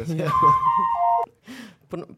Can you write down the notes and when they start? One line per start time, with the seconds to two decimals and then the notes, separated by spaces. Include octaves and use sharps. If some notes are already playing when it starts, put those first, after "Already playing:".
0.27 D6
0.32 C6
0.62 C6
0.66 A#5
0.95 F5